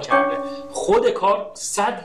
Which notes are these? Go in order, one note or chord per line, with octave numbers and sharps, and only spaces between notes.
C#4 D4 C#5 G5 C#6 D6